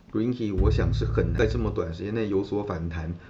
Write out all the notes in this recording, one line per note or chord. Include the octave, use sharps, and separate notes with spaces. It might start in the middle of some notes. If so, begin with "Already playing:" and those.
A1 D2